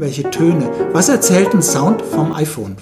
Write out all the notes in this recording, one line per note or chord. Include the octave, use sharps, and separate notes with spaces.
F#4
A#2 G4
C#4
A#3
G3 F#4
A#2
G4
C#4
A#3 A#4
G3
B4
A#2
C#4 A#4
A#3
A4
G3
A2 E4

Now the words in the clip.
Welche Töne? Was erzählt ein Sound vom iPhone?